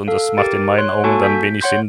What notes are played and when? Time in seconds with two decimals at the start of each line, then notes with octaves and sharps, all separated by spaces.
0.08 A4 F5
0.38 G4 A#4 A6 D7
0.78 C#5 C6 F#6
1.04 A#3 F#4 A4 G#5 A5 C#6
1.23 G6 B6
1.61 C#5 F#5 C6 G6